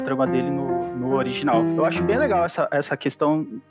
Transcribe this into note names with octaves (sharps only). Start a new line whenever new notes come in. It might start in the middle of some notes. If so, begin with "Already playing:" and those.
Already playing: C4
F3
F4
G3
E3
F2